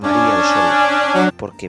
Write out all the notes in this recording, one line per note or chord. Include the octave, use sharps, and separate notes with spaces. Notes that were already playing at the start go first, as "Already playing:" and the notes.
C#4 D4
F#3